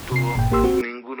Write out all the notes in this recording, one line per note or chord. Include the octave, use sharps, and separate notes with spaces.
C3 C7
G1 A#2 G5
A1 A#3 G4 C6 E6
C4 F#4